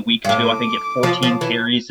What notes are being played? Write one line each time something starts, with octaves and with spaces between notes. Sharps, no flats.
G2
A2 D6
F3
F3
E3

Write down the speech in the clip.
week two. I think at 14 carries